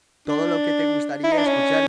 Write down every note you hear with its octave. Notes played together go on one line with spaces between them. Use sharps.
D4
E4
D#4
D4
C#4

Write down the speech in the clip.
todo lo que te gustaría escuchar